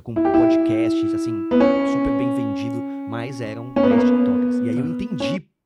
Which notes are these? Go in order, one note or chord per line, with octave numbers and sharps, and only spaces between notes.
E4
G4
E4
B3
C#4
C#4
B3
A#3
B3
C#4